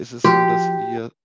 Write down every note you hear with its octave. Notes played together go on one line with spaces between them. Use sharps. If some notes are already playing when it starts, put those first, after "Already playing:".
F3 F#4 G4